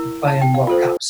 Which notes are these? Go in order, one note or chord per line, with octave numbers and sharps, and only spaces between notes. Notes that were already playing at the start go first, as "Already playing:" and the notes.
Already playing: E4 A#4
A5
G5
F5
F4 A4 C5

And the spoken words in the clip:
to play in World Cups.